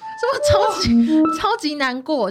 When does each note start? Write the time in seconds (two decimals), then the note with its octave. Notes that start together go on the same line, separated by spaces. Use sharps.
0.01 A5
0.39 D5
0.62 E6
0.85 A#3
1.07 D#4
1.25 E6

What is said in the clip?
是不是超级、哦、超级难过？